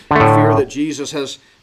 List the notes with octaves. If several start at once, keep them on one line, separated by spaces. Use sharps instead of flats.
A2 D3 A3